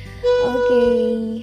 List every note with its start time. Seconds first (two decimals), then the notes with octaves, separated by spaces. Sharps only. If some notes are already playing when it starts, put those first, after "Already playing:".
0.23 B4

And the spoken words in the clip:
Oke, okay,